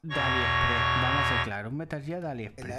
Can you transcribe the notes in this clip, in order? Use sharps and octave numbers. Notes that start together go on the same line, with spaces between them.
E2 B2 C#5 C#6 A#6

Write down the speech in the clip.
de AliExpress, vamos a ser claros, un Metal Gear de En la AliExpress.